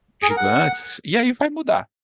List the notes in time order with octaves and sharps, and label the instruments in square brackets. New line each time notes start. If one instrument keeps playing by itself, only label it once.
[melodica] G#4
A#4
F#5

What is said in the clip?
gigantes, e aí vai mudar,